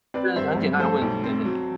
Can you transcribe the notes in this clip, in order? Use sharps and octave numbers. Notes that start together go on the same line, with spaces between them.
C4 B4 D5
G2 C5 E5
G2
A3 A4 C5
B1
C4
F#3